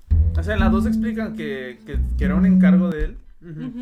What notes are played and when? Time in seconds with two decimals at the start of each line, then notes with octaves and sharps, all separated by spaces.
0.11 E2
0.59 A3
1.94 B1
2.22 F#3